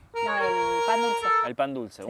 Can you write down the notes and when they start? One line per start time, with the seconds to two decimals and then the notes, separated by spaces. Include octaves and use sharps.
0.15 A#4
0.28 C#5
0.40 A#4
1.22 A4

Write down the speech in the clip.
No, el pan dulce. El pan dulce, Sí.